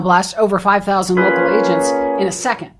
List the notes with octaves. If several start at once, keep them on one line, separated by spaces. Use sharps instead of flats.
A#3 C#4 F4 G#4 B4